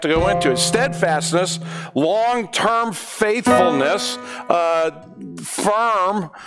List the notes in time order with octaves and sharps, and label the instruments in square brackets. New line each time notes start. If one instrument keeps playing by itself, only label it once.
[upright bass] C#3 E3 [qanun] F3 F4 G4
[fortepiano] B3 D#5